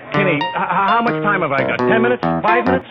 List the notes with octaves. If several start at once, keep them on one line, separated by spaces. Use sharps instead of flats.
D3
A#5
F5
D#3
C2
B2
E2
F4
F#2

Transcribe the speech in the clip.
Kinney, h- how much time have I got? Ten minutes? Five minutes?